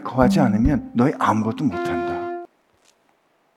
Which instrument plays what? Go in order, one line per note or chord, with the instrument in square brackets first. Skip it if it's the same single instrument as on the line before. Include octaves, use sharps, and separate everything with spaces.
[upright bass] G3
C4
[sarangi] F4